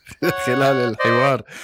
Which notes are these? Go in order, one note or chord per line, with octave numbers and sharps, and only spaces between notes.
C#5 F#5
C5 D5 D#5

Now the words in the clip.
خلال الحوار.